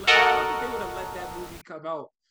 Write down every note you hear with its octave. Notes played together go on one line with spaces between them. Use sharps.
F#4 A4 A#4 D#5 F#5